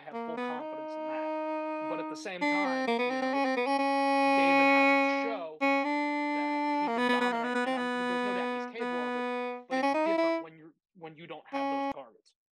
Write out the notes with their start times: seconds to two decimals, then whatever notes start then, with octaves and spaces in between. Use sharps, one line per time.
0.13 A#3
0.37 B3
0.60 D#4
2.41 D4
2.65 C4
2.87 A#3
2.99 B3
3.10 C4
3.22 C4
3.34 C#4
3.45 C4
3.56 B3
3.67 C#4
3.79 C#4
5.61 C#4
5.84 D4
6.87 A#3
6.97 B3
7.09 B3
7.21 B3
7.32 A#3
7.44 B3
7.55 B3
7.66 C4
7.77 B3
8.80 B3
9.72 C4
9.82 C#4
9.94 D#4
10.06 E4
10.18 E4
11.53 C#4